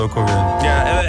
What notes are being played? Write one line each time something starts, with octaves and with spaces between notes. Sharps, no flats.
C3 F3 A#3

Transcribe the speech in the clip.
ook alweer. Ja, en,